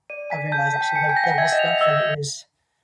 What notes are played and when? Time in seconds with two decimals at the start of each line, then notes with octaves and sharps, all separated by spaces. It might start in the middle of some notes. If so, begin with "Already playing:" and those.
0.10 D5 D#7
0.30 G#5 B6
0.52 A5 G6
0.66 A5
0.74 B6
0.81 G5
0.95 G#5 C#7
1.04 G5
1.09 G#5
1.17 A#6
1.24 F#5
1.38 E5 G#6
1.52 D#5
1.59 F7
1.66 E5
1.81 D#5 E6